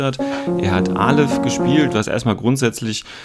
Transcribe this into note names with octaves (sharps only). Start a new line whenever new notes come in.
C#4
F3
F#2
A#3
C#4
F3